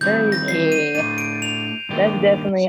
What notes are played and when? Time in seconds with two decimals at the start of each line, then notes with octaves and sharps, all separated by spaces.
0.01 D#3 G3 C4 F4 G6
0.32 A#6
0.48 C7
0.72 D#7
0.95 A2 A3 D4 D#7
1.18 D7
1.42 F7
1.89 G2 D#3 A#3 D4 G4